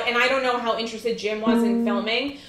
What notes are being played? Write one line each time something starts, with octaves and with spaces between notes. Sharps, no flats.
A#3